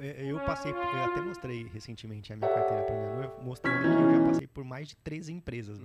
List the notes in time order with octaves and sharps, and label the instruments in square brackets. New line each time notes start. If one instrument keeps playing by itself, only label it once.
[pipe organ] C#4
F4
[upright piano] G4 A4 C#5 D5 E5 F#5
F3 C#4 C#6 F6 G#6 B6
B2 E3 C#4 D#4 E4